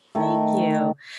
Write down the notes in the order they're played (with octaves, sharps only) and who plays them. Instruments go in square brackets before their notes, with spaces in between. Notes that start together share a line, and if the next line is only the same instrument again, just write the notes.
[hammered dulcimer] D#3 A3